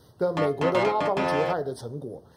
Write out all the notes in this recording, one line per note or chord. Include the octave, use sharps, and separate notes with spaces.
G2
F2
A#2
G#2
G2
F2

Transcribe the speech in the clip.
的美国的拉帮结派的成果，